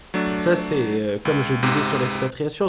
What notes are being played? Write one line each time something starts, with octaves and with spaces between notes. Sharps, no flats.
F#3 A3 D4
C#2
C#2 G#2 C3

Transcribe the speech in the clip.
ça, c'est euh, comme je disais sur l'expatriation.